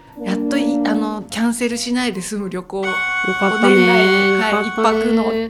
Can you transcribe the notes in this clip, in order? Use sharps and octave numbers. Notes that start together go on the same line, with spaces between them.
A#3 D4
F#5 C#6